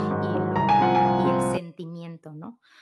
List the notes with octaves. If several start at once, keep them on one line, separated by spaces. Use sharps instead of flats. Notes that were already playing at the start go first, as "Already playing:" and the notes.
Already playing: G#2 D#3 F#3
G#2
D#3 F#3
C2 A#5
G#5
A#2 F3 C4 F4 F#5
G#5
C2
A#2 F3 C4 F4